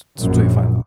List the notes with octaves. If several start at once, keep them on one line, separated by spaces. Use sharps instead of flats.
A#1 F#2